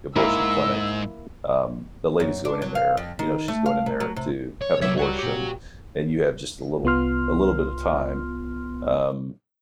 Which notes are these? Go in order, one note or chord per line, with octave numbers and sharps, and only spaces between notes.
G#2 A#3 E4 A#4 E6
F#2
D4
F#3
F5
F2
D#3
A3
F5
C3
F#3
C3
C#5
C2 F#3 C#5 E5 D6
C#2 F#3 G3 F#4 C#5
A#2 G4
C2 B3 F4 C6 F6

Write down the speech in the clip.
abortion clinic um, the lady's going in there, you know, she's going in there to have an abortion, and you have just a little a little bit of time. Um,